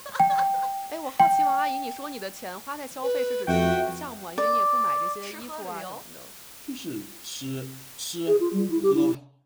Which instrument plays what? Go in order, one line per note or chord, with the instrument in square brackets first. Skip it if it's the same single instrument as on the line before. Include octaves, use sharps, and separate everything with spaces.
[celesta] G5
G5
[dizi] B4
[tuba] F2 [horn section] F#4 G5 [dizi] E5
[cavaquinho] D5
[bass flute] G#4
F4
G3
E4
G4
E4